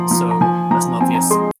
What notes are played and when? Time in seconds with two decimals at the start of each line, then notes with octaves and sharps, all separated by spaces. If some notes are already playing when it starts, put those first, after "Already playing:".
Already playing: F3 A#5 C6
0.11 F3
0.31 A#5
0.41 F3 G#5
0.71 F3 A#5
1.00 C4 G#5
1.15 A#5
1.30 G#3 C6